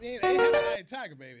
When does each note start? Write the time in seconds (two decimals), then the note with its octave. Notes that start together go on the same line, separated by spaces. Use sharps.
0.23 F#4
0.39 A#4
0.54 D5